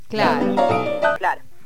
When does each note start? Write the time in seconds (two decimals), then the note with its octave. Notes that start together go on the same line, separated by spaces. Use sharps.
0.24 B3 A4
0.40 G3 B3 G4
0.57 C#5 D5 F5 A#5
0.69 B1 A4 F5 D#6 D7
0.86 D5
1.02 D5 E5 A5 D#6 F#6 G6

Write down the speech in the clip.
Claro. Y claro,